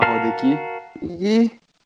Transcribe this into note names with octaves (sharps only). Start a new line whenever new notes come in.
F#4 A#4 F5 A5 F6